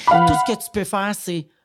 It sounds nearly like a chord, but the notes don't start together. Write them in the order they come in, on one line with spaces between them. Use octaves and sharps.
B5 F5 F#5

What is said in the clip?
Tout ce que tu peux faire, c'est